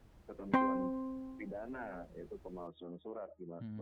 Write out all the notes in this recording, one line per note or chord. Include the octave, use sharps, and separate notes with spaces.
C4 C5 G5 C6